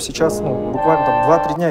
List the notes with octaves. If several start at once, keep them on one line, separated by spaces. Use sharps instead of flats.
G2 A#2 G#3
D3 C5 D5 G5 A5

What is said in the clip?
сейчас, ну, буквально там 2-3 дня